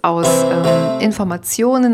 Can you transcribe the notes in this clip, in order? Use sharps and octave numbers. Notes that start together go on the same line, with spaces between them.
C3 E3 C4 E4
C3 A3 C4